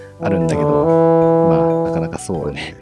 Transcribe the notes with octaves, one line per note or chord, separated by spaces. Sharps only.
E3
D3
E3